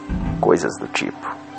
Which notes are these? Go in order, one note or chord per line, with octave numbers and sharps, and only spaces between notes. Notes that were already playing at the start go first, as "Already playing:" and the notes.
F#3
D#3
E3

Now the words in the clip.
Coisas do tipo.